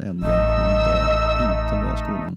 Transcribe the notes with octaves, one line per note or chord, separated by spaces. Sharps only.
A1 A3 D#4 D#5 E6